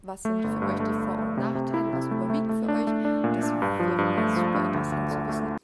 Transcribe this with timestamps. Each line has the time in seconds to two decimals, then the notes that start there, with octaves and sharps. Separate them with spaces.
0.25 A3
0.44 G1
0.62 G2
0.80 A3
0.99 G1
1.18 A3
1.37 C3
1.55 C3
1.74 E4
1.93 C3
2.11 A3
2.30 A3
2.49 A3
2.68 D4
2.87 A3
3.05 D4
3.24 A#2
3.43 D4
3.62 G2
3.79 F3
3.98 G2
4.18 A3
4.36 F3
4.54 G2
4.74 D2
4.92 D2
5.11 D3
5.29 A3